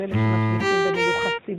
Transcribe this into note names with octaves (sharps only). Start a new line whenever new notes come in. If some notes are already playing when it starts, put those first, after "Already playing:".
A2
G4
A#4